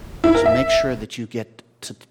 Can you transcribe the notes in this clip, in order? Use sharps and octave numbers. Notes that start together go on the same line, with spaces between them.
E4
A#4
E5